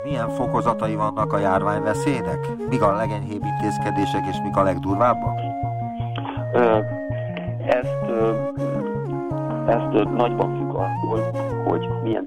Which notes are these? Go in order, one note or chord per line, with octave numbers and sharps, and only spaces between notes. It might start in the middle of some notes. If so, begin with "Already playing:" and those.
Already playing: C#5
D#3
C#4
D#3
G#3
D#3
C#4
D#3 A#4 C#5
G#3
D#3
C#4
C#3
F3
C#3
A#3
G#4
C#3 A#4
F3
A#5
C#3
A#3
C#3 G#5
G#3
C#3
C#4
C#3
G#3
C#3
C#4
A#2 F5
A#3
A#2
C#4
A#2
A#3
A#2
C#4
A#2 D#5
F3
A#2
C#4
A#2
F3
A#2
C#4
C#3 C#5
G#3
C#3
C#4
C#3 C#5
G#3
A#4
C#3
F4
C#4
C#3 D#4
A#3
C#3
C#4
C#3 F4
A#3
C#3
C#4
A#2 G#5
F3 A#5
A#2 C#5
C#4 C#5
A#2 A#4
F3
A#2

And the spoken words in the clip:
milyen fokozatai vannak a járványveszélynek? Mik a legenyhébb intézkedések és mik a legdurvábbak? Ezt, ezt nagyban függ attól, hogy milyen